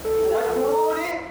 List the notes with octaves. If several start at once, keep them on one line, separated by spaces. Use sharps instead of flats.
A4